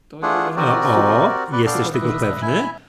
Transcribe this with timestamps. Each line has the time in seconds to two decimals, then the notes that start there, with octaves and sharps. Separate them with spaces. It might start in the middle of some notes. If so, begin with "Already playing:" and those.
0.23 A3 D4 F4 G#4 F#5
0.56 C4 F#4 G4 A#4 D5
1.53 B4 D5
1.66 B3 D4 A4 D5 F5 G5
1.94 B4 D#5 E5
2.42 E4 E5 G#5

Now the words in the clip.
To ja uważam, że O, super, jesteś super tego pewny?